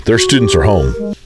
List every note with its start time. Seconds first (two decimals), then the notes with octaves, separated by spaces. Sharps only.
0.13 F#4
0.36 G4
0.75 A#4
0.98 G#3